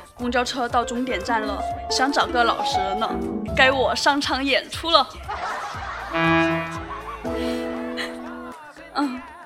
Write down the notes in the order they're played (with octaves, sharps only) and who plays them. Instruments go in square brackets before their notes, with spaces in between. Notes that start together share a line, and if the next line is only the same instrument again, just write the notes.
[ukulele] C5
C5
C#4
E5
F5
A4
F4
E4
C#5
G#5
F#5
[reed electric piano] F#3 A#3 C#4 E4 G4
G#3 A3
D2 G2 E3 E5
A5
[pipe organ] E3
[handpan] B3 E4 A4 B4 E5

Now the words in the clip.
公交车到终点站了，想找个老实人呢，该我上场演出了。嗯，